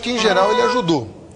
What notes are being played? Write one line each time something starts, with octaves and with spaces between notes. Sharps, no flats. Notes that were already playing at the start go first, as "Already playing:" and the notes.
A3
F#3
B3
B4